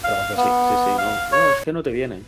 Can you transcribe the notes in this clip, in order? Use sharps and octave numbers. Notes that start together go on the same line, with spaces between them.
F5
B3
F5
C#5